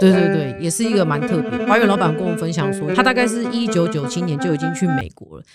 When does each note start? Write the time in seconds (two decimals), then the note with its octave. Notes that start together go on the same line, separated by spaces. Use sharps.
0.12 G3
0.83 A3
0.91 B3
0.98 A3
1.06 B3
1.13 A3
1.21 B3
1.28 A3
1.36 B3
1.43 A3
1.51 B3
1.59 A3
1.66 B3
1.74 A3
1.81 B3
1.89 A3
1.96 B3
2.04 A3
2.25 A3
2.61 G3
2.88 F#3
2.96 G3
3.20 A3
3.44 B3
3.67 A3
3.85 A3
4.03 B3
4.20 B3
4.38 C4
4.62 C4
4.85 C4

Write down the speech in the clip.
对对对，也是一个蛮特别。华园老板跟我们分享说，他大概是一九九七年就已经去美国了。